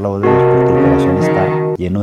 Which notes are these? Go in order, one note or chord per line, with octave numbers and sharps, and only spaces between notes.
C3 F#4 A#4 D#5 A5
C#3
D#3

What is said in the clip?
la voz de Dios porque el corazón está lleno